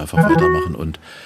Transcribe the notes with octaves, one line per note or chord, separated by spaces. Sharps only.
E3
G#3
E4
E3
F#4